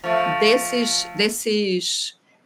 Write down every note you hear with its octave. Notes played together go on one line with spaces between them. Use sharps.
F3 A3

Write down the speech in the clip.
desses, desses